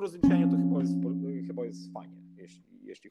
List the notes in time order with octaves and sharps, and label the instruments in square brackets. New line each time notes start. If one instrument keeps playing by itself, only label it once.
[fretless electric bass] F3 C4 C#4